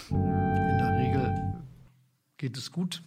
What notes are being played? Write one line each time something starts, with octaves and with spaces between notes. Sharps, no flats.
G1 F#2 A3 G5